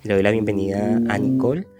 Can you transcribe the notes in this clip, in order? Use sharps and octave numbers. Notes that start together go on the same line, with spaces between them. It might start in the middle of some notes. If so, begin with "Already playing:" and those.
G#2
A#2
C3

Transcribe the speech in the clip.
Le doy la bienvenida a Nicole.